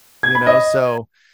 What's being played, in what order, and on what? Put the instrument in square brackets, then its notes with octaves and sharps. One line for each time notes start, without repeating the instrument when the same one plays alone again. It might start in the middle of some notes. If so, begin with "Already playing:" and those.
[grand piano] G#6
B5
D#5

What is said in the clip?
you know so